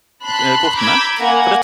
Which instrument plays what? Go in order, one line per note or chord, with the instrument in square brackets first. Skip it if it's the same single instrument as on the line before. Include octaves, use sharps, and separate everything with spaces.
[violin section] A5 B5 C6 F#6
A#5 B5 D6 E6 G6 G#6
A#3 F#5 G#5 G#6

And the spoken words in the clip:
eh, kortene. For det